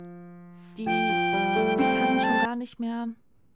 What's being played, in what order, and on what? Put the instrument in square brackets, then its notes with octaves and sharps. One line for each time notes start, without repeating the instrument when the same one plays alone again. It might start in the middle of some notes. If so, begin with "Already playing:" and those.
Already playing: [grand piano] F3
[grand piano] F3 [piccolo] G5
[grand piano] F3
G3
A3
[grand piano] C4 [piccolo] G5
[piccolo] A5